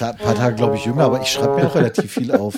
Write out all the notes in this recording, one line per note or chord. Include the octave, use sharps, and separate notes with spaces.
G#3
C#3
C3
C#3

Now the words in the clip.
paar Tage, glaube ich, jünger, aber ich schreibe mir auch relativ viel auf.